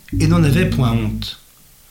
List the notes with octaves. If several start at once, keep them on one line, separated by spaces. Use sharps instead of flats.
G#1 G#2 C#4
C4
A#3
A#3
A3